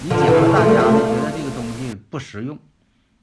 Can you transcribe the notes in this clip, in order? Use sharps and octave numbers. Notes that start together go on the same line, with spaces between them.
D3 F3
C#3 E3
C#3
F3 A3
G3 A#3
F3 A3